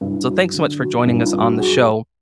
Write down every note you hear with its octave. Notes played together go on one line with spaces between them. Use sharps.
G2 E4
F#3
D3
F#3
E4
G2
D#4 F4
G2
E4 F#4
F#3 F#4 G#4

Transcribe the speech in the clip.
So thanks so much for joining us on the show.